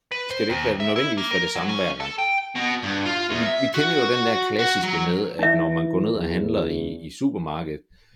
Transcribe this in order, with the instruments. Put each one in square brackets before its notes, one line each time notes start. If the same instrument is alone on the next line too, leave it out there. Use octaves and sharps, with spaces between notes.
[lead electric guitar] B4
C5
D#2
E5
E4
A#3
A#4
F#3
C#4
A4
G5
[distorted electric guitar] B2
G2
F4
E2
E5
F#4
F#4
F#3
[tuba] E3 [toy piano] D#4 E5
[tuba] E2